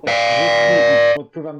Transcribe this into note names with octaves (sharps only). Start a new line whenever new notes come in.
D5 F5